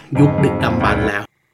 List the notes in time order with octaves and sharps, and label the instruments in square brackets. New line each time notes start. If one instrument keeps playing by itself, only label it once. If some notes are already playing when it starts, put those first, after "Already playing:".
[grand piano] F2 [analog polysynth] G#2 B2
[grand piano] F2
F2
[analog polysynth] G#2
[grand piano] C#2 [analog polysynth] A#2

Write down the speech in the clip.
ยุคดึกดำบรรพ์แล้ว